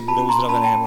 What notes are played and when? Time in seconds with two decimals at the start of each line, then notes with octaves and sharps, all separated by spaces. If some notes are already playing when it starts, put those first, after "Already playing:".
Already playing: F4
0.08 A5 B5
0.18 C#4
0.29 A#5 C6
0.49 C#4 A5 B5
0.64 G5 A5